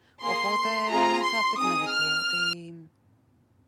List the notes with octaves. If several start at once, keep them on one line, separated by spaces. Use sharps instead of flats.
A#3 G#4 C6
C4 F4 G#4 A#5
C6
C4 D#4 G#4 D#6
F6